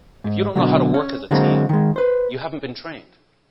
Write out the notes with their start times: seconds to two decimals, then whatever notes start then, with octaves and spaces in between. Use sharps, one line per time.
0.24 G#2
0.55 B2 D3 F3 F#3
0.94 C#4
1.31 D3 F#3 G#3 A#3 C4
1.69 D#3 G#3
1.96 B4 C5